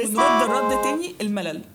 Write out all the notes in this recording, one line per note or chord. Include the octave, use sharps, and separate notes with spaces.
E4 F#4 B5 D6
G#3 C5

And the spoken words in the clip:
ونرد الرد تاني؟ الملل.